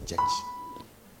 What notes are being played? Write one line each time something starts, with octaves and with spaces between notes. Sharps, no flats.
B5